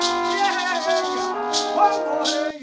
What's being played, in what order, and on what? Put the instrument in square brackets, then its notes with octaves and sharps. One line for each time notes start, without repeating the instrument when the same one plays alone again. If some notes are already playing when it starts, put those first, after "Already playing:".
Already playing: [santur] D4 G4 [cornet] F4
[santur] B3
B3
D4
G4
B3
[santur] B3 [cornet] F#4
[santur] D4
G4
[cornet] G#4 [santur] F5
[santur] D#4
G4
[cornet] A#4 [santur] C5
[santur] F5
D#4
G4